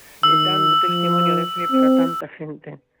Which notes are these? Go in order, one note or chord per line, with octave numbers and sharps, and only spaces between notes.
D#3 E6
F3
C4